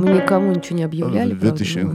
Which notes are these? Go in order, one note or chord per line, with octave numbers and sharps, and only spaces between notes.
D4
F3
C#4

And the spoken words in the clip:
Мы никому ничего не объявляли, в правда, 2000 ну.